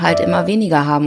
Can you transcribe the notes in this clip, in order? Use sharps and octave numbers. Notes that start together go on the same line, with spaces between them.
F#2 D5 E5